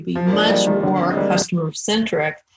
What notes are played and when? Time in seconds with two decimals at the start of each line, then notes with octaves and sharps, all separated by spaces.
0.15 F3 F4
0.26 A#3
0.33 G#3 D4
0.49 G3 A#3
0.67 D#3
0.83 D3
1.01 C4
1.10 G#3
1.17 G3 A#3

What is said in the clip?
be much more customer centric.